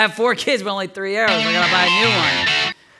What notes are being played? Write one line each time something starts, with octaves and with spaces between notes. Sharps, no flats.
A3
D2
A5 C6
B2
F2
A3 F#4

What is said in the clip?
have four kids, but only three arrows. I gotta buy a new one.